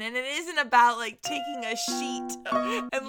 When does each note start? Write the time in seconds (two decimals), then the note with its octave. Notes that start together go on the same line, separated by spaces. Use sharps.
1.25 F5 F7
1.88 B3 F4 G5
2.52 B3 D#5 C#6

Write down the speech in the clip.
and it isn't about like taking a sheet uh, and